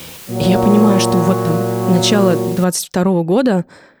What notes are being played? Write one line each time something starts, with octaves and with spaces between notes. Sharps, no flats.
A#2 F#3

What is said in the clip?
И я понимаю, что вот там начало 22 года